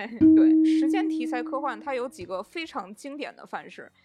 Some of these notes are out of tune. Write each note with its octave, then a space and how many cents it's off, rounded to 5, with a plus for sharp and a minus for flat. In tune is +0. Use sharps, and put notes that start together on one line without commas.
D#4 +30